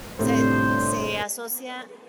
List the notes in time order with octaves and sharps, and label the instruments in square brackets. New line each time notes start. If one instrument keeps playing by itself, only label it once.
[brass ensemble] G1 D4 C5 [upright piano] A2 C3